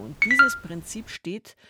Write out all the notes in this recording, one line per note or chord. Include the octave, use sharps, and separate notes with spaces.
C#7
B6
F6